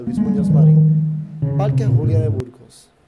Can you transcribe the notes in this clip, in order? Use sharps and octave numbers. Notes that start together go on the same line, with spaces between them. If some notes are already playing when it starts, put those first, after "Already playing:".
A#3
G#3
G3
F3
D#3
C#3
C3
A#2
G#2